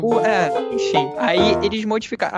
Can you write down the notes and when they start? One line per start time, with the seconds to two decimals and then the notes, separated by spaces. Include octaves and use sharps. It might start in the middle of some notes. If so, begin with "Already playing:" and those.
0.11 F#3 F4 A4 F5
0.55 C4 G#4 B4
0.72 G4
0.94 D4 F#5 A#5
1.15 D#5
1.37 E2 F4 A#4 F5